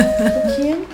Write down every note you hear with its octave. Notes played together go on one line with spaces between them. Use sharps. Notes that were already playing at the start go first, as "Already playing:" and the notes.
Already playing: D#5
C#5